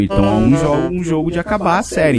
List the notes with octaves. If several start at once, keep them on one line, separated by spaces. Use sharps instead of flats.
G3
G3
F#3
E3
C3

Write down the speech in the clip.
Então é um jogo, um jogo de acabar a série.